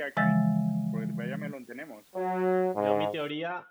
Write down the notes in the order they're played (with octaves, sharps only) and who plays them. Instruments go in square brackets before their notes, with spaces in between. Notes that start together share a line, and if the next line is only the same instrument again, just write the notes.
[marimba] C#3 E3 F3 G#3 E6 A6
[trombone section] F#3
G#2